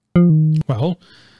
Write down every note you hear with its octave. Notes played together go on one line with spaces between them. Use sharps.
F3
D#3